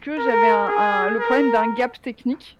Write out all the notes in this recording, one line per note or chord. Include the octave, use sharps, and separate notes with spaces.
A#4
G#4
A#4